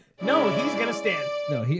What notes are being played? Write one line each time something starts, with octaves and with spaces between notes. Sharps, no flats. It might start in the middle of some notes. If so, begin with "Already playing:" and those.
C#3 E3 G#3 C#4 E4 D5
D5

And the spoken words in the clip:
No, he's going to stand. No, he.